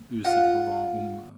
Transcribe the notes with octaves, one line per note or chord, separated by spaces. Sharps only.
F4 F#5